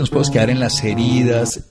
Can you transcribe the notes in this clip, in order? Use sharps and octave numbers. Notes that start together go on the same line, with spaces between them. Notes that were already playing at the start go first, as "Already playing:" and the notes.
D3
C#3
A#2
A2
A#2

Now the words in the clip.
nos podemos quedar en las heridas